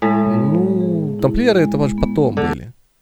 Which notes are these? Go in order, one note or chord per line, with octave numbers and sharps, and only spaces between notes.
A2 G#3
B3
G#4
E4
G#3
B3
D3 G#4